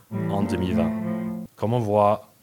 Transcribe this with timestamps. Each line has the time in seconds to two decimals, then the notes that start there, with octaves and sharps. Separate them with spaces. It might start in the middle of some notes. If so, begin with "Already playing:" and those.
0.12 A2 E3 G3
0.40 A#2 F3 A3
0.69 A2 F3 A3
0.98 A2 F3